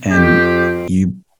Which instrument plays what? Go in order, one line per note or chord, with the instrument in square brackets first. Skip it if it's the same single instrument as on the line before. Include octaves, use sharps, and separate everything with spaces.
[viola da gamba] F2 C4 [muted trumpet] G4